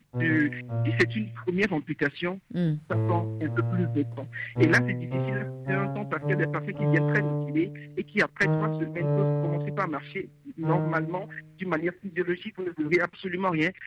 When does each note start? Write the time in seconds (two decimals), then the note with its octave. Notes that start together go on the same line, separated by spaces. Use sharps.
0.14 B2
0.69 A#2
2.90 A2
3.45 A#2
4.56 B2
5.11 C3
5.66 C#3
6.22 D3
6.77 D3
8.42 D#3
8.98 D3
10.63 D#3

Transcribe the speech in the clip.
du, si c'est une première amputation, hmm. ça prend un peu plus de temps. Et là, c'est difficile, c'est un temps parce qu'il y a des personnes qui viennent très motivées et qui, après trois semaines, peuvent commencer par marcher normalement d'une manière physiologique. Vous ne devriez absolument rien.